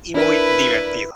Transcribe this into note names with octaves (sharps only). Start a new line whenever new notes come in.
D4 E4 A#4 B4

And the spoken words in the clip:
y muy divertido.